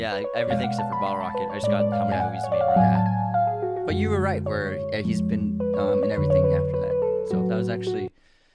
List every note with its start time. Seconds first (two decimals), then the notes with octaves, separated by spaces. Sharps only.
0.12 B4
0.24 C#5
0.37 D5
0.50 B2 G#3 F5
0.64 F#5
0.78 A5
0.92 B5
1.06 B5
1.20 A5
1.35 B4
1.50 C#5
1.63 A2 D5
1.67 G#3
1.80 D5
1.92 F5
2.12 G#5
2.20 F#5
2.44 C#5
2.52 D5
2.61 F5
2.68 F#5
2.76 A2 F#3 G#5
2.95 A5
3.06 G#5
3.34 F5
3.47 G#4
3.62 F#4
3.76 F#4
3.90 F#2 D3 G#3 F#4
4.46 C#5
5.04 F2 F3 G#3
5.60 B4
5.74 C#5
5.88 B4
6.03 C#5
6.17 F2 D3 F#3 B4
6.30 C#5
6.44 B4
6.74 B4
6.91 B4
7.02 A4
7.30 A2 F#3 F#4
7.87 F#4